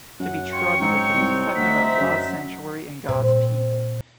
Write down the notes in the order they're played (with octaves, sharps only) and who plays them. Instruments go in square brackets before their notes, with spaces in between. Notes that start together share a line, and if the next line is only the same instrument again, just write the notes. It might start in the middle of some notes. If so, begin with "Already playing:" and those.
[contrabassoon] F#2 [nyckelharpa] F#5
[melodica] F4 [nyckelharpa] C#5 G5 [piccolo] C#7
[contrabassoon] G#2 [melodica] C4 D#4
[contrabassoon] C2
[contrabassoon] D2 [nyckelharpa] E5 F#5 [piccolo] B6
[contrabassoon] F#2
[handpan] A#2 [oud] C4